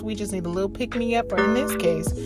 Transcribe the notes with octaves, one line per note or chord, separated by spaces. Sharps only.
A3 G4 D6 F#6